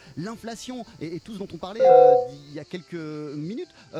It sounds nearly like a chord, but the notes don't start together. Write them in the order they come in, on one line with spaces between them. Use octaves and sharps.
C5 F#5 B4